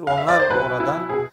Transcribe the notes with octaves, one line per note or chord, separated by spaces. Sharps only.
F5
E5
D5
C5
B1 B2 B4
E4
B2 G#4